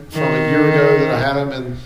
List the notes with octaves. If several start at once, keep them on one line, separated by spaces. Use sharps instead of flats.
D#3